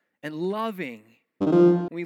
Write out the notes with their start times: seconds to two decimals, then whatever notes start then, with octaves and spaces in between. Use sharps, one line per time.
1.41 G2
1.46 D#3
1.52 F3